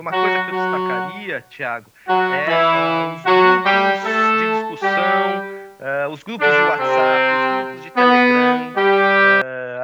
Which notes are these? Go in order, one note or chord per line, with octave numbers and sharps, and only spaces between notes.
F#3 F#4
F#3 F#4
F#3 F#4
E3 E4
F#3 F#4
G3 G4
A3 A4
G3 G4
D3 D4
C3 C4
B3
G3 G4